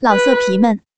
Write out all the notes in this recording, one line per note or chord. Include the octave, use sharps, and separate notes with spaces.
B4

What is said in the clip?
老色皮们，